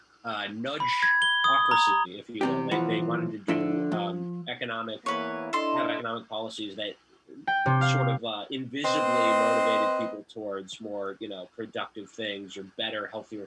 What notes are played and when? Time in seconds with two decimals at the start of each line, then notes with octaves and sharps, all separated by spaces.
0.80 B5
1.03 G#6
1.22 G7
1.44 D#6
1.71 A#5
2.41 E2 C3 G4
2.71 B1 E3 F3 F#5
3.48 D3 F3 E5
3.92 F3
5.06 E2 A#3 E4 B4 C#5
5.53 D4 E4 A4 D#5 C6
7.47 G5
7.66 C3
7.81 F5
8.84 C4 B4 C5 D#5